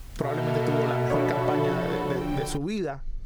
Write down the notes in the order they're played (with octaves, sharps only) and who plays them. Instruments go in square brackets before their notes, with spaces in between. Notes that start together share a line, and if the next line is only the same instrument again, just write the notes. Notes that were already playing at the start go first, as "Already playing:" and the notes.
[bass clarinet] B2 [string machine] A#3 A4 A#4 [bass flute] E5
[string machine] F3 F#4 A4 [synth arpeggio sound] D4 C#5 B5
[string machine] D3 G5